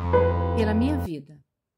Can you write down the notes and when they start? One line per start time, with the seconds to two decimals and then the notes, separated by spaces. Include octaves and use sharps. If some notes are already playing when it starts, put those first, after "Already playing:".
Already playing: F2
0.13 B4